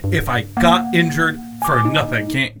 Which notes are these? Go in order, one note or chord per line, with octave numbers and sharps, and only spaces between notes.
G2
A#3 F#5
G#5 D6
D#4